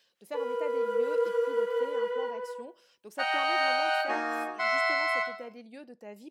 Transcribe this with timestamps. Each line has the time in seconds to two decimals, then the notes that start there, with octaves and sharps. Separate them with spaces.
0.35 A#4 B4
3.18 D#5 F#5 G5 A#5 F#6
4.08 A#3 D#4 F#4 G#5
4.59 E5 F#5 C6